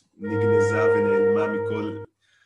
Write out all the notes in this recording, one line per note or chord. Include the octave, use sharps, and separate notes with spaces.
G#2 A#4